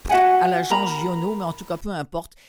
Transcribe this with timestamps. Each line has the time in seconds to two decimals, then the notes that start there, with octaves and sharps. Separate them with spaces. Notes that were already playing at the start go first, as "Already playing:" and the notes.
0.09 F#4 E5 F#5 G#5
0.70 A#4 A#5 B5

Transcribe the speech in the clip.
à l'agence Giono, mais en tout cas peu importe.